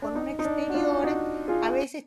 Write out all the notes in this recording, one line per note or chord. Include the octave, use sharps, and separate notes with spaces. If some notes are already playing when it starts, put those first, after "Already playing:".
D4
D#4
D#4
D4
F#4
D4 F4
D#4 F#4
F4 G#4